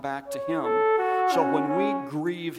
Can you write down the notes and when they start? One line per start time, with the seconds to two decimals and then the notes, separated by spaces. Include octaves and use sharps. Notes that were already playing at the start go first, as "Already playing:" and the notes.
0.28 C#5
0.63 A4
0.98 F#4
1.33 C#4
1.68 C#4